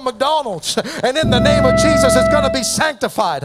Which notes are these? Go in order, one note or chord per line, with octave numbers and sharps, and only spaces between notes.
C2 A2 C3 E5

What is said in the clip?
McDonald's. And in the name of Jesus, it's going to be sanctified.